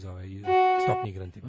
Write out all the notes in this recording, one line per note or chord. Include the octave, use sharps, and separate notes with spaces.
F#4